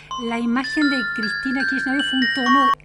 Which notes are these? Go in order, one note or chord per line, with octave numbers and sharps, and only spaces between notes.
C6
A6
F6
G#6
G6
F#7
A#6
C#6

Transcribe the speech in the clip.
la imagen de Cristina Kirchner fue un tono,